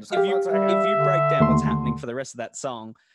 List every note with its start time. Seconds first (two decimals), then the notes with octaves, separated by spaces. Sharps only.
0.12 G4 F5
0.52 G3 E5
0.96 D3
1.40 D#2 D3 A3 C6